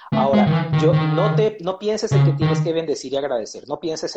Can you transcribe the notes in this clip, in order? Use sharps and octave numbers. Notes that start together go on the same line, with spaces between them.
A3
G#3
D#3
E3
D#3
D#3
C#3
D#3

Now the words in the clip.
Ahora, yo no te no pienses en que tienes que bendecir y agradecer, no pienses